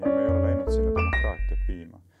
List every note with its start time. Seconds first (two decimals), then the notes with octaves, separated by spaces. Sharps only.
0.02 C#4 D5
0.28 F2
0.67 B1 A3
0.96 E2 D6 D7 E7
1.13 B1 A#6
1.39 F#1